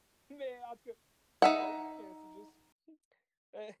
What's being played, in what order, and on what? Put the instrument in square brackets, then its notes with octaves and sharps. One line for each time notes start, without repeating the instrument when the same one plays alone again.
[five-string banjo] D#4 E5 F#5